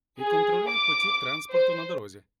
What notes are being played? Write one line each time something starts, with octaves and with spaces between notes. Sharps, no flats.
G#4
D6
C5